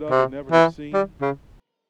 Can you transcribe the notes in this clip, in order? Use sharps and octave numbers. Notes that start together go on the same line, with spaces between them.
C3
E3
G3
C#3